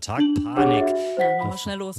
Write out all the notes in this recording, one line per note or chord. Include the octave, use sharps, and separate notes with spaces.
D4 F#7
D4 G4 G#4 C#5 F#5 D6
F#4 E5
C5 F#5 B6
B5